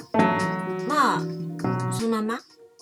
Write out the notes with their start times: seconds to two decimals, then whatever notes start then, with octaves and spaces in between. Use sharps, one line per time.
0.14 A3
0.18 E3 F#3
0.43 E3
0.67 F#4
0.91 D4
1.16 E3
1.40 E3
1.64 B2 F#3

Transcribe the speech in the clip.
まあそのまま